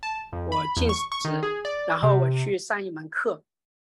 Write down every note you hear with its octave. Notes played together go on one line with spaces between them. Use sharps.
A5
F2
B5
E2
C#6
C#6
D#3
G#4
D5
C3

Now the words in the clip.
我进食，然后我去上一门课，